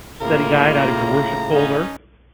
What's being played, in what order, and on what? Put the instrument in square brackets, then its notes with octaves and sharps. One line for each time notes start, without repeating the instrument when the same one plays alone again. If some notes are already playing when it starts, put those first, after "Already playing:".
[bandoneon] A2 C#3 [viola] A#3 F4 [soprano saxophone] A#4
[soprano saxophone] A#5
[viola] C#4 D#4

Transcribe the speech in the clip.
study guide out of your worship folder.